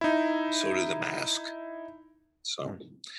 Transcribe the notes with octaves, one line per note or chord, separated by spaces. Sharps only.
D#4 E4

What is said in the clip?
So do the mask. So hmm.